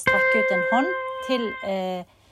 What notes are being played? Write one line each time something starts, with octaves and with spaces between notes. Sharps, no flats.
C5